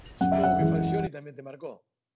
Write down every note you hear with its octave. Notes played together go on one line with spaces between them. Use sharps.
F#2 F#5
E5
F#5
E3 G#3